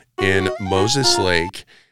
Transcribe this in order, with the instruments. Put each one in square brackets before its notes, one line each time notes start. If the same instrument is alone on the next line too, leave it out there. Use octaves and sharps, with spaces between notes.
[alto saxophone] F#4 [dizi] F5
[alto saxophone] G4 [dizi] F5
[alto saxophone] F#4
[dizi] D#5
F5
G5
[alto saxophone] F#4 [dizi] G#5
[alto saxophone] F4 [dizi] A#5
[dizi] A#5
A5